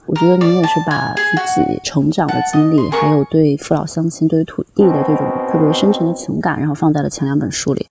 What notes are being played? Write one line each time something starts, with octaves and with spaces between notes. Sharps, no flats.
A#4
D5
A5
G#5
G#4
F#4
F#5 A5
D#5
C6
G#4 A#4 C#6
B2 C4 C#4 D#4